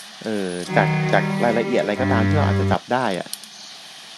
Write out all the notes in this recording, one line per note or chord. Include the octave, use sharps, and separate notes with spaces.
D#3 F#3
G3
G2